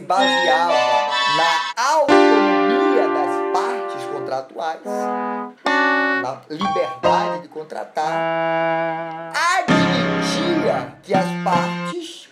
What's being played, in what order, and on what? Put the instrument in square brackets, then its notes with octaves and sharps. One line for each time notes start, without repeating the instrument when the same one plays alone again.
[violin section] C4 C5 G#5 A#5 A#6
D5 D#5 F#5 A5 B5 C6
B5 C#6 E6 G6 A6
[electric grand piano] D4 F4 G4
[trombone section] G#3 B3
[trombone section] C#4 [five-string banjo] D4 [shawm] F#4
[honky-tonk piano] G5 C#6
F3 C5 D#5 A#5
[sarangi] E3
[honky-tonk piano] A1 G#2 C#3 F3 D#5 A6
F3
F3 C5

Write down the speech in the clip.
baseava na autonomia das partes contratuais, na liberdade de contratar, admitia que as partes